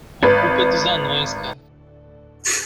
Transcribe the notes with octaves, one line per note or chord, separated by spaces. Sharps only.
G#1 B4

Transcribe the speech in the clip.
a culpa é dos anões, cara.